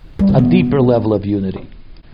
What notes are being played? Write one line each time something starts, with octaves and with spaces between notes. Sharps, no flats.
G3
D3
B3